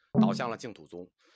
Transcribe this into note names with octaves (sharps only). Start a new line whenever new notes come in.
C#3 F#3 A3